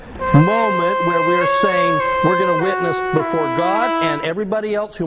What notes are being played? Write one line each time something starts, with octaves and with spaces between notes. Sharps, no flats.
C5
C#5
C#5
C5
F#4
E4
E4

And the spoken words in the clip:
moment where we are saying we're going to witness before God and everybody else who